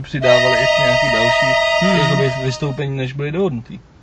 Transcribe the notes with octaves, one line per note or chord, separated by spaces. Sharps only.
D#5 E5 A#5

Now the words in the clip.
přidávali ještě nějaký další hmm. jakoby, vystoupení, než byly dohodnutý.